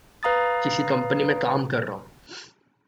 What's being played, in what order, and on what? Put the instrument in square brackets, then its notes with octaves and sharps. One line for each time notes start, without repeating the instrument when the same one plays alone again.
[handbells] B4 F5 A#5 D#6 A6